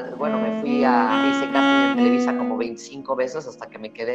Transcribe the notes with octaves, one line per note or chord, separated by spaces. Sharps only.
A3
B3
C#4
C#4
B3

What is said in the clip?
bueno, me fui a, hice casting en Televisa como 25 veces hasta que me quedé